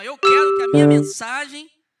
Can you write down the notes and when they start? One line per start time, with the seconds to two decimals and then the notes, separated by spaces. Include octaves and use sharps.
0.23 G4 E6 E7
0.73 D3